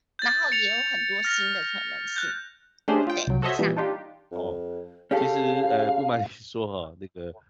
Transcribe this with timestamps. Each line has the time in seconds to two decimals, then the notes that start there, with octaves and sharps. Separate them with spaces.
0.19 G6 A6
0.52 C#7 F7
1.24 F6 A#6
2.16 F#6 G6
2.88 A3 C#4 D4 G4 G#4 C5
3.07 F4 G5
3.27 C2 F#3
3.42 F#4 A4 C5 C#5 D#5 E5
3.59 A#2 E3 G3
3.77 D4 D#4 F4 G4
4.32 F2
5.11 C#3 C#4 G4 A4 F5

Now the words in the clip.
然后也有很多新的可能性。对，以上。哦，其实呃，不瞒你说哈，那个